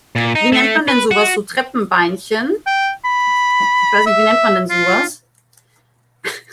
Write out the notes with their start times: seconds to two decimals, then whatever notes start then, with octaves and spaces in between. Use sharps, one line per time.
0.16 A#2
0.35 D#4
0.52 A3
0.88 B4
1.11 F#4
2.67 G5
3.05 B5
4.06 E5
4.70 F4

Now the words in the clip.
wie nennt man denn sowas, so Treppenbeinchen? Ich weiß nicht, wie nennt man denn sowas?